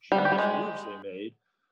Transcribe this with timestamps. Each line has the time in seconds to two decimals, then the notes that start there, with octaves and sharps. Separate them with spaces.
0.12 G3
0.18 B3
0.25 G4
0.32 G3
0.38 G#3